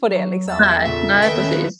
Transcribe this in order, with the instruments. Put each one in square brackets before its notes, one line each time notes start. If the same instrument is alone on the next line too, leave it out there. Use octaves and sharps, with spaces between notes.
[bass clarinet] F#3
[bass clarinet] E2 [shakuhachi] E5 [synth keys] E6 A6
[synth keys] A#2 C#3 [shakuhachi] A4 [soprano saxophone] E5
[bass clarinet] D#3 [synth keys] A4 D#5 G5 [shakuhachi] B4
[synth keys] C#3 F3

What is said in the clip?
på det liksom. Nej, nej precis.